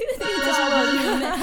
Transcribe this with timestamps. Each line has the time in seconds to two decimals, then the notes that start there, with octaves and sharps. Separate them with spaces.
0.19 C#5 A#5 F6 F#6